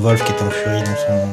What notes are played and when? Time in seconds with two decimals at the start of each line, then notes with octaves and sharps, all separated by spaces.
0.09 A4
0.20 G#3 G#4 B4
0.50 G#3
0.81 D3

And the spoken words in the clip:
Wolf qui étaient en furie dans son,